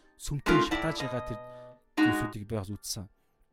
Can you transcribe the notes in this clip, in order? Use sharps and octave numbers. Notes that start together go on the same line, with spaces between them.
G#3 A3 C#4 D#4 F4 A#4
A2 E4 D5
B2 D#5
G#3 D#4 F#4